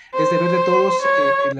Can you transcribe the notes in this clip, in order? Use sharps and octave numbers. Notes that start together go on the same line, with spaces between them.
C5
C#5